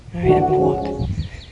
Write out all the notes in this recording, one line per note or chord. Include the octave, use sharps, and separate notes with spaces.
A2 E3 A3 D4 F#4
G#2 F3 G#3 C#4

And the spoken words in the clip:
All right, I'm gonna walk.